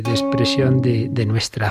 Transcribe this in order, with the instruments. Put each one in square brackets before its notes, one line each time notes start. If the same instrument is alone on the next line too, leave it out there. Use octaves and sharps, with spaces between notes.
[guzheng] C#4
[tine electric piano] E2 G#2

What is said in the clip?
expresión de, de nuestra